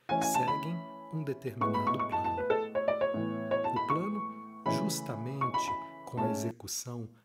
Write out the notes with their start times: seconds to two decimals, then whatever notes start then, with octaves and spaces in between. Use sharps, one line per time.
0.09 E3 A3 C#4 G#5
0.21 G#5
0.34 A5
0.48 B5
1.61 A2 G#3 B3 C#6
1.74 B5
1.87 C#6
1.99 C#6
2.12 A5
2.25 A5
2.37 B4
2.50 A4
2.75 C#5
2.88 D5
3.01 C#5
3.14 A2 E3 B3
3.51 C#5
3.64 A5
3.76 B5
3.90 C#6
4.66 C#3 E3 A3 C#4 B5
5.41 C#6
5.54 B5
5.67 B5
6.17 A2 G#3 C#4 A5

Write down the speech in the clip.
seguem um determinado plano. O plano, justamente com a execução